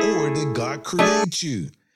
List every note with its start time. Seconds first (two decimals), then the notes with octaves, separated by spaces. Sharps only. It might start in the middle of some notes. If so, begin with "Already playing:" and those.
Already playing: A3 E4 G#4
0.99 A3 D4 G#4 D5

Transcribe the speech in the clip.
or did God create you?